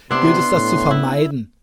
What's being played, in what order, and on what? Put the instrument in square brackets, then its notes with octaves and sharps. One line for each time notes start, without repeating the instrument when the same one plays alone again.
[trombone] C3 [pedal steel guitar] B3 [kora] D4 E4 [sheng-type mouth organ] C6
[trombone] A2
[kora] E4